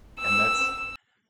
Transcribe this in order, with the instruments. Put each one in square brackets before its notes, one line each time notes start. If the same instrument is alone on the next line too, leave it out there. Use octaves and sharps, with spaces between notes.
[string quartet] E6